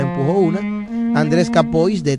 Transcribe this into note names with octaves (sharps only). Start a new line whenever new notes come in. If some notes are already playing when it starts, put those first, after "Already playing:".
Already playing: F3
G#3
A#3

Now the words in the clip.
empujó una. Andrés Capois de